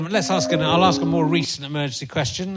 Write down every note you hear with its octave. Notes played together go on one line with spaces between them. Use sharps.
C4 F5
C4 D#5
D#4 C5
G#4
C#4
C#4
F4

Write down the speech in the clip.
Let's ask an. I'll ask a more recent emergency question.